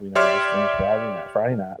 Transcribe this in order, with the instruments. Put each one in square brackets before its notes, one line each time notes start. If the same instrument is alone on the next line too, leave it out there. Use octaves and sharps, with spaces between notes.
[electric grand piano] G4 C#5 D5 E5 C6 F6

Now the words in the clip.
You know, we just finished Friday night, Friday night.